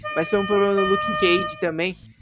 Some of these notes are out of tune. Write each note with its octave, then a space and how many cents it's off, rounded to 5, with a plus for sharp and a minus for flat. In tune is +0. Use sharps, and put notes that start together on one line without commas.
D#5 -40
D#5 -35